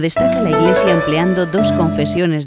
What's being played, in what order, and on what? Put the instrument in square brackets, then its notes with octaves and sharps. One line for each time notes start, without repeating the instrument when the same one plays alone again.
[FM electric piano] G#1 G#2 F#3 B3 E4 [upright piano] E5
[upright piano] A4
B4
C#5
D5
[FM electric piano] F#2 C#3 G#3 D4 [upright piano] E5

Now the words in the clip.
destaca la Iglesia empleando dos confesiones